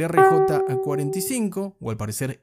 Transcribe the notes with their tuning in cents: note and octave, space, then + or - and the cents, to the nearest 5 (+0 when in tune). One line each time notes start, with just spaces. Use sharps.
G4 -40